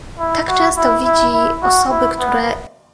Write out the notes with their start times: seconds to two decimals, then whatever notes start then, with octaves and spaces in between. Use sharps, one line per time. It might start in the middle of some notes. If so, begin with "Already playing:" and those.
0.19 E4
0.48 F#4
0.77 E4
1.05 E4
1.34 E4
1.63 F#4
1.90 E4
2.19 B3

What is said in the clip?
tak często widzi osoby, które